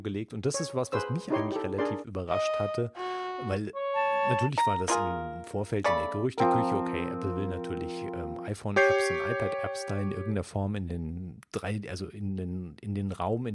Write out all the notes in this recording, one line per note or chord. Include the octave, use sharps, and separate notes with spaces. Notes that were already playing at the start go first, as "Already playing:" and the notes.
C#5
G#4 B4 C5 E6
D#4 E4 G4 C#5 C6
G4 A4
D4 G#4 A#4 D5 C6
D#5
F#4
C#5
A5
A#5
A#3 F4 G#4 A#4
C#3 A3 D5 B5
F3 C4 A#4
G4 C#5 G6 C7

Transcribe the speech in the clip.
gelegt. Und das ist was, was mich eigentlich relativ überrascht hatte, weil natürlich war das im Vorfeld in der Gerüchteküche, okay, Apple will natürlich ähm, iPhone-Apps und iPad-Apps da in irgendeiner Form in den drei, also in den, in den Raum, in